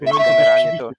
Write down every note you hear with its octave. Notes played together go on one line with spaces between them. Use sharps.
E5
C#6
E5